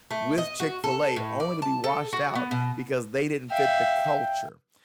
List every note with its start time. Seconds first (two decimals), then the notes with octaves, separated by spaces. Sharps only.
0.11 A3
0.38 D#5
0.60 F#4
0.84 A4
1.16 A2
1.40 D5
1.62 A5
1.84 A4
2.13 F#4
2.35 B3
2.51 B2
3.50 E5 F5 G5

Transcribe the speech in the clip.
with Chick fil A only to be washed out because they didn't fit the culture.